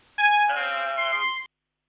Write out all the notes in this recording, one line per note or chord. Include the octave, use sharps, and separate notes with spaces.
G#5
C4
C6